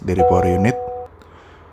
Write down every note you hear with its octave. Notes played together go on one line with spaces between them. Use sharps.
B4 F#5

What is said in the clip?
dari power unit.